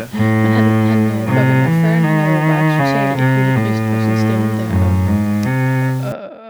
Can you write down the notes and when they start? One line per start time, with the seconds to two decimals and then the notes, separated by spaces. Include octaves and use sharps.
0.14 A2
1.28 C3
1.66 E3
2.04 D#3
2.79 C#3
3.18 C3
3.56 A2
4.69 F#2
5.07 G#2
5.45 C3